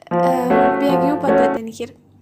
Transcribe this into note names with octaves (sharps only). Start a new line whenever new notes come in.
F3
A3 C#4 F#4
F3
A3 C#4 F#4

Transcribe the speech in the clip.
би яг юу бодоод байна гэхээр